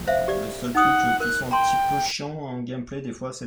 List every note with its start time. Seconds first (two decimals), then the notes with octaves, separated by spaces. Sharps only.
0.07 C5 E5 F5
0.28 G4 D5
0.75 D#4 F#5 D#6
1.20 A#4 F#6
1.51 G5 A#5 C6